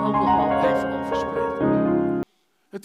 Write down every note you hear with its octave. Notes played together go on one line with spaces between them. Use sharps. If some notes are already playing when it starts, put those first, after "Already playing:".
Already playing: C#3 G#3 A#5 C#6
G#5 C6
F#5 A#5
G#5
D#5 F#5
C#5 F5
C5 D#5
A#4 C#5
A#4 C#5
C#3 F3 G#3 D#4
F4